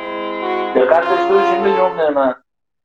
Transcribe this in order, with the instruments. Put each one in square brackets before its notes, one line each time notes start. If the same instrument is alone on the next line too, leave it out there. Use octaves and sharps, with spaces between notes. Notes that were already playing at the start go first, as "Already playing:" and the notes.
Already playing: [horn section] G#3 C4 E4
[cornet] F#4
[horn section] F#2 C#3 F#3
[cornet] F4
F4
A4